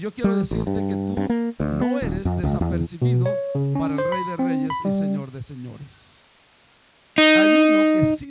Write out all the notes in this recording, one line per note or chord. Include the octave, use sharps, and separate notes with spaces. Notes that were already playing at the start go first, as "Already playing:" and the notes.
G3
A1
G2
G2
A#3
D2
B3
D#1
F2
C#2
E2
B2
C#5
C#3
C#4
C5
B5
C4
B5
G3
D#4